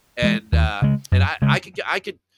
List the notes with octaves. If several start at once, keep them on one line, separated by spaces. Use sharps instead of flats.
E3 G#3
D#2
C#3 G#3
F#2
C#3 G#3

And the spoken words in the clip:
and uh, and I I could I could